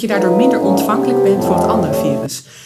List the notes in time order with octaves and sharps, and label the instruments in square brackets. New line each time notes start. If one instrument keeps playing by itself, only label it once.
[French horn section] D#4 F4 F#4 A4 B4 C#5
G#2 F3 G3 A3 C#4
C3 B3 G4
F2 A2
G2 A3 D4 C#5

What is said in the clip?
je daardoor minder ontvankelijk bent voor het andere virus.